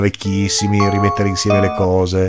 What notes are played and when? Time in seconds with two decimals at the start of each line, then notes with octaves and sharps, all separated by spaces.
0.25 A4
0.58 G#5 B6
0.80 G#4 F5 C#6
1.50 A3 D#5 F#5 D6